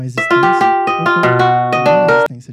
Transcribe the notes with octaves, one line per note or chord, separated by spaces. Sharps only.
E5
F4
G4
G4
D#5
F4
B2
F#4
D#5
D4
A#4